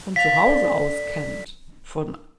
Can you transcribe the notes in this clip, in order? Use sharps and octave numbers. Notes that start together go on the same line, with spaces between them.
F5 A6 B6 F7
A4 D5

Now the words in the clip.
von zu Hause aus kennt, von,